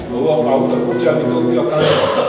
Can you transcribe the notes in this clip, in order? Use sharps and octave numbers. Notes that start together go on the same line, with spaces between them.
B2
B2
B2
B2
B2 A#4
B2 B4
B2 C#5
B2
B2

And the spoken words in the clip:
Ovo auto autopuća bi to bio kao